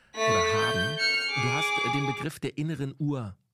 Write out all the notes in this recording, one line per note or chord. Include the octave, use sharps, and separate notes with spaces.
A3 B6
G6
F6 C#7
G#4 D6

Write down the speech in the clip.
oder haben. Du hast den Begriff der inneren Uhr